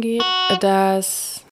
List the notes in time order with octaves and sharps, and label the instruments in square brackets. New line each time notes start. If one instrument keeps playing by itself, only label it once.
[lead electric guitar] F#4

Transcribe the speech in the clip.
geht, dass